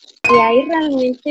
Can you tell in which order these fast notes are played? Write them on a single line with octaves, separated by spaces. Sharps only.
D#7 C6 C#7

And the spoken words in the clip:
qué hay realmente